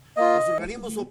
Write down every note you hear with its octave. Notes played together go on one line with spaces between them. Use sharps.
A#3 F4 D#5